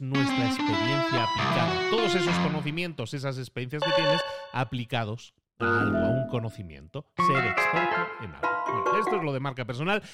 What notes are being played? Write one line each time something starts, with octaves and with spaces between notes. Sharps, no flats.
C#4
C4
D4
E4
B5
C2
E3
F#4
F4
F2
C#5 A5 F#6
A#2 D#6 F6 F#6
E1
E5
F3 C#6
F#4 E5 F5
G#4 C5 D5 E5
F4 B4 E5 G#5
A4 C5 C6 F6
B4 E5 F5 A5 B5 C6
G4 E5 C6
F#4 B4 D5 A5 C#6
F#4 F5 F#5